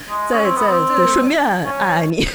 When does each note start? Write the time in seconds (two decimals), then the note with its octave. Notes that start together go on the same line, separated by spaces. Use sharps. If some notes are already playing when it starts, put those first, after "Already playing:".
0.09 G#3
0.34 C#4
0.44 C4
0.56 B3
0.67 C4
1.65 C#4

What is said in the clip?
再再对顺便爱爱你。